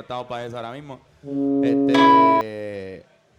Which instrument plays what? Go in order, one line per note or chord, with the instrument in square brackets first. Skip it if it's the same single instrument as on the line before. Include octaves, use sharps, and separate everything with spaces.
[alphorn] C#3
[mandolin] E4